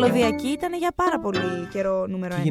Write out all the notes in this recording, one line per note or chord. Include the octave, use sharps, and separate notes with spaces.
E3 G3 C4
F2 D4 C#7
E4
G#2 C3 F#4 E6 G6 A6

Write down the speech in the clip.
καλωδιακή ήταν για πάρα πολύ καιρό νούμερο Και ένα.